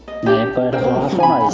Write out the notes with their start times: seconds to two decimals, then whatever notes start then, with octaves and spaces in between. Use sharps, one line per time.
0.08 D#5
0.26 D4 G4
0.73 A#4 C5 G5
1.20 G#5 B5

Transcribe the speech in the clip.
Na época era só racionais.